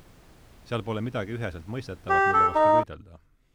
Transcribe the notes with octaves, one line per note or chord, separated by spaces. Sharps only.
G4
A4
D#4